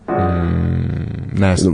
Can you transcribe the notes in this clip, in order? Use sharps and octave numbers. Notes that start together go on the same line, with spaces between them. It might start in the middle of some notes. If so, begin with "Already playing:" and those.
F3 G#3 D4 F#4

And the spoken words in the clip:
Ne znam.